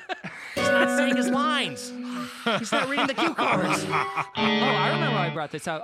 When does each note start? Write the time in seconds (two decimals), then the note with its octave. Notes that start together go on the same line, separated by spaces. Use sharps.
0.57 B3 C#5
3.52 G2 D#3 F#3
3.90 G4 B5 C#6
4.37 D3 G#3 A3 D#4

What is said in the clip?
He's not saying his lines. He's not reading the cue cards. Oh, I remember why I brought this out.